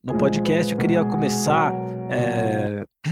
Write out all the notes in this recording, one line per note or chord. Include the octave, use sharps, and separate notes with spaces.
A#2 F3 G#3 G#4
B4
B2 G#3 A#4
G#4
F#4
G#4
B2 F#3 A#4
B2 F#3 F#4
F4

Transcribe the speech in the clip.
no podcast, eu queria começar é,